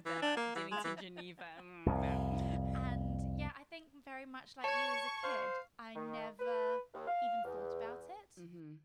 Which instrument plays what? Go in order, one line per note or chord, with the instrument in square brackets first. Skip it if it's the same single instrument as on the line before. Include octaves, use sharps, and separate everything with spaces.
[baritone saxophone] E3
D4
A#3
E3
G#3
E3
[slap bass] C2 F2
[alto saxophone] C#5 [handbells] A5 G#6 [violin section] C#6
[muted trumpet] C5 [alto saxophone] F5
[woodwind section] D#3
B4
D#2
F5
E2